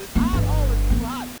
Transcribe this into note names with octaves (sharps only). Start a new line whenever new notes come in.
B3 D#4
G1 E3
B3